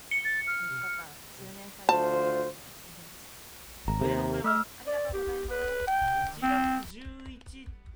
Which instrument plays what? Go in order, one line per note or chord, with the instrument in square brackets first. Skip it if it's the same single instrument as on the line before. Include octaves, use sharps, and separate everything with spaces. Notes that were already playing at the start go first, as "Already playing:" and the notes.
[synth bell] C#7
[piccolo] A6
F6
[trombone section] D2 F4 C5 [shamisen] A5
[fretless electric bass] G#1 [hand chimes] A#5
[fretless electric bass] D#2 C3
[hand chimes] A3 E6 F6
[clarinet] D5
G4
B4
G5
C4